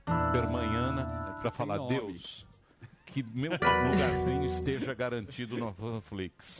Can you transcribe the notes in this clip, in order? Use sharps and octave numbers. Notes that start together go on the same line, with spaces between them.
E2 A#2 D4 E4
E2 F#3 F#4 A#4 B4 D5 B5 B6